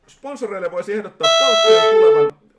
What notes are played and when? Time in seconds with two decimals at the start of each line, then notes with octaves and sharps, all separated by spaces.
1.24 E5
1.65 A4